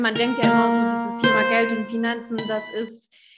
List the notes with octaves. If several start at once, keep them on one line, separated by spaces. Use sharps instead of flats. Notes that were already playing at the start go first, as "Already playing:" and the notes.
A#4
A#3
C5
B5